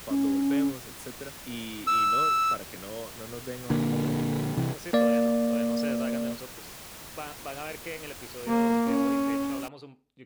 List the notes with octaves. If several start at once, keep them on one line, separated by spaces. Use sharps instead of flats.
C#4
E6
A#1 D3 A#3
C2 C3 E3
A#3 D5
A#3
C#4